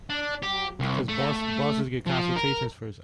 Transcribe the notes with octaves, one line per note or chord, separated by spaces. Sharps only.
D4
G4
C2
A3
F3
A#4